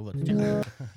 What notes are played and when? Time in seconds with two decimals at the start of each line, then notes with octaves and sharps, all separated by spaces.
0.14 C#3
0.21 E3
0.29 G#3